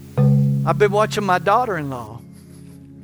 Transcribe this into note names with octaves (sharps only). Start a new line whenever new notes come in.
C#3 G#3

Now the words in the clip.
I've been watching my daughter in law.